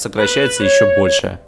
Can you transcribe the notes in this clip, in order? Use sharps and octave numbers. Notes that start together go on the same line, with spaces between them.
B4
C#5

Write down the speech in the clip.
сокращается еще больше больше.